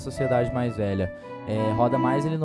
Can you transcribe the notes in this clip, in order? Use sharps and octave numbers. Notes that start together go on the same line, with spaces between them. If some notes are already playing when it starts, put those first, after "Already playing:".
Already playing: F#2 C#3 E3 B3 D4
E5
E5
D5
B2 G3 C#4 B4
E4
E4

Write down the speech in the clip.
sociedade mais velha. É, roda mais ele no